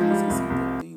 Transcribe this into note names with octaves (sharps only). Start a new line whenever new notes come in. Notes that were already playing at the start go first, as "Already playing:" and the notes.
Already playing: G#2 F3 F4
G3
C2
C2